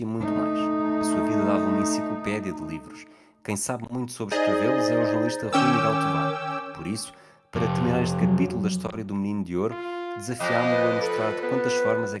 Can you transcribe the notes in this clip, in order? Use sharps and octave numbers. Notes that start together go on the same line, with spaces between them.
A3 D#4
D#4 G#4 C5 D5 D#5
D#3 C#4 G5 D6 E6
F2 C3
F#3
F4
F2 D#5
B4
A4 B4
B3 B4